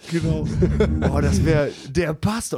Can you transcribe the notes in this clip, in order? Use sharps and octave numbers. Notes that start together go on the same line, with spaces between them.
A1 D2
A1
G#1 D2
F1 D#2 D#3
A1 E2 C3 G3
G#1 C#3